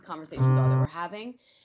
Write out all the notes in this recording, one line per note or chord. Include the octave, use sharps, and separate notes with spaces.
C3